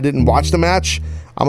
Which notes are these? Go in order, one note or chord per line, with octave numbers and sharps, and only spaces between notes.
D#2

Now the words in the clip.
didn't watch the match. I'm